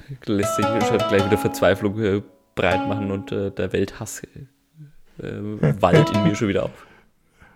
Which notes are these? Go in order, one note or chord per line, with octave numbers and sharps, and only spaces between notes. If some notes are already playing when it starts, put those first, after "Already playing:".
E4
C#4
B3
E4
C#4
C#4
E4
E4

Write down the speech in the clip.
lässt sich schon gleich wieder Verzweiflung äh, breit machen und äh, der Welthass äh, Wald in mir schon wieder auf.